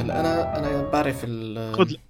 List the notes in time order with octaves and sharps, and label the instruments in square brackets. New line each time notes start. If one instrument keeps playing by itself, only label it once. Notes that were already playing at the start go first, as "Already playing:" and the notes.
Already playing: [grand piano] E2 G2
B2 G5
E2 E5
C#2 D#5
C#5